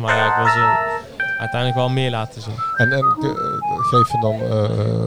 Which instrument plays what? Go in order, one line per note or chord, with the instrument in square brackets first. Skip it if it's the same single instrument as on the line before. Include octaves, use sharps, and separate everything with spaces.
[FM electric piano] A4 A#4 C5 D#5 F#5 A5
A#4 E5 A5 A#5 E6
G5
[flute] E6
G6
D#6
D#4
E6
G#5
D6
D#6
G#5
E5
C5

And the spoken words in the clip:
Maar ja, ik wil ze uiteindelijk wel meer laten zien. En, en eh, geef je dan eh